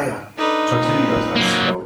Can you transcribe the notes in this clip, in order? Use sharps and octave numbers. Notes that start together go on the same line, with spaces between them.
D4 D#4 A4 B4
A#2 C4 B4
F#3 A#3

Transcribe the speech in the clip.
ja. Tortillas heißt es, glaube